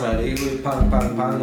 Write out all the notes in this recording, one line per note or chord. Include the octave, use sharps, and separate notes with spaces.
A3
G#3